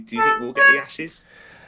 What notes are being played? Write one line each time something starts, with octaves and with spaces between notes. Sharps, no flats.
A4
C#5